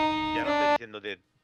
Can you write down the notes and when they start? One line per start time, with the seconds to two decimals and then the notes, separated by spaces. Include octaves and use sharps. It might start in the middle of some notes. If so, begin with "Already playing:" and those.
Already playing: D#4
0.45 D4